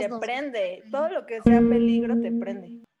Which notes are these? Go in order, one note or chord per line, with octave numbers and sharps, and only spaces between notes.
A#3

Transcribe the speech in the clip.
te prende. Todo lo que sea peligro te prende.